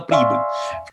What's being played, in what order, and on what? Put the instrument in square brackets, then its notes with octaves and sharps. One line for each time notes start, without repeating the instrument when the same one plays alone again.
[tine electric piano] D5 E5 F5 G#5 C6 C#6